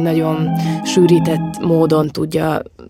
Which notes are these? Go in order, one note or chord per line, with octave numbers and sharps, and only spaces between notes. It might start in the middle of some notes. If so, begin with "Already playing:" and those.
Already playing: D#4 F#5
C4
E3
G#3 G5
D#4 G#5
C4 A5
E3 A5
G#3 G#5
D#4
C4
E3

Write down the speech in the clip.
nagyon sűrített módon tudja